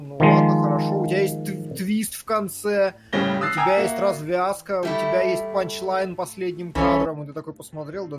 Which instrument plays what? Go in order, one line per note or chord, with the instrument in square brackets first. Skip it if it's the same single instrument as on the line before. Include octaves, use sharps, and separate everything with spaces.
[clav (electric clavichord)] D#3 F3 G#3
[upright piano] F#1 A2 C#3 G3 A#6 G7
D#6 E6 F#6 A6 C7
G5 G#5 A#5 D#6 E6 G#6
A#3 F#4 E5
[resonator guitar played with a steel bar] G3 A3 E4
[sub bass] C2 [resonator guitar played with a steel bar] E3 [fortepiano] C#4 A4 C#5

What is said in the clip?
ну ладно, хорошо, у тебя есть твист в конце, у тебя есть развязка, у тебя есть панчлайн последним кадром, и ты такой посмотрел, да